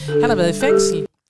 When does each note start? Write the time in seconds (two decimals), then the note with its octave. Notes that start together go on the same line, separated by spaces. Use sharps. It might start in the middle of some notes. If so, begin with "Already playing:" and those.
Already playing: D3
0.08 D4 A4
0.39 G3
0.61 A4
0.69 G3 G4